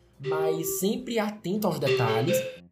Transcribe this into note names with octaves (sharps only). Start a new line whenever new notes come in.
G4
G4
A4
C5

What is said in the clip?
mas sempre atento aos detalhes.